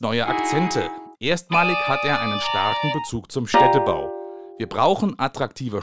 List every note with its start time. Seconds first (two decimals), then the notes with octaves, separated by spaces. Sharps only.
0.21 D#4 E4 F#4 G#4
1.53 D5 G#5 D#6 D#7 E7
2.43 A#5
3.54 F4 G4 D5 A#5